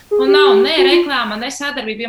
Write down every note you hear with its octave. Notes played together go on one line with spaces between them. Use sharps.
G#4
G4
F#4
F4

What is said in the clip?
Un nav ne reklāma, ne sadarbība.